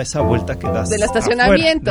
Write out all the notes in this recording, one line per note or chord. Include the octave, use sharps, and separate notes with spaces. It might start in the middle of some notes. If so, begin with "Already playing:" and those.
F2 E4 A4 E5 A5
F2 B4 E5 G5 D6
C5 G5 B5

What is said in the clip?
esa vuelta que das Del estacionamiento,